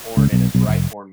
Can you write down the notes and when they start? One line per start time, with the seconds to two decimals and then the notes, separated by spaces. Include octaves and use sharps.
0.17 C#2
0.32 B1
0.55 B1
0.68 F1